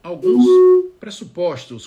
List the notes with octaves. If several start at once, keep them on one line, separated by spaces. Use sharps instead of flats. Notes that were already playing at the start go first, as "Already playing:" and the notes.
F#4
B3
F#4